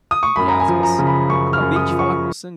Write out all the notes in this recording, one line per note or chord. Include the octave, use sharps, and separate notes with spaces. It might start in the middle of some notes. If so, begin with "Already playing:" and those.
D#6
C#6
F#2 B5
A#5
G#5
F3
A#5
C#3
B5
F#2 C#6
F6
F#2
D#6
F3
C#6